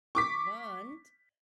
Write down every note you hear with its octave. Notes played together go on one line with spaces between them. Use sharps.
C#6 D6 B6